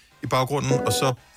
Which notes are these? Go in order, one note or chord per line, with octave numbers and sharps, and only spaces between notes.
B3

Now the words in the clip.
i baggrunden, og så